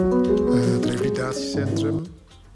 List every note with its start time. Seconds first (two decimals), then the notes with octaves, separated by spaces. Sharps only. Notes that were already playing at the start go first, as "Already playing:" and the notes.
Already playing: F#3
0.11 B3
0.29 G#3
0.47 B3
0.65 F#3
0.83 D#4
1.01 G#3
1.19 G#4
1.36 C#4
1.54 G#1
1.72 E3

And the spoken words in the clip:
het revalidatiecentrum.